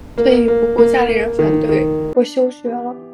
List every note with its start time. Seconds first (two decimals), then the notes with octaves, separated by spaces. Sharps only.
0.18 A#3
0.48 A#3
0.78 A#3
1.08 A#3
1.39 D#3
1.69 D#3